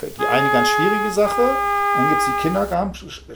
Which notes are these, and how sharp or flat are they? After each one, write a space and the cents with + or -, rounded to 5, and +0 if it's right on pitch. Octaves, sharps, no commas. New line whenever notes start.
G#4 +20
G#4 -45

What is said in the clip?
die eine ganz schwierige Sache, dann gibt es die Kinderkram,